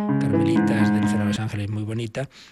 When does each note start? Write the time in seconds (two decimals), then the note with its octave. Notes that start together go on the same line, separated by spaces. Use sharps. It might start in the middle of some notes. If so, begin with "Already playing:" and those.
Already playing: G#3
0.09 C#3
0.33 E3
0.56 G#2
0.80 G#2
1.03 G#2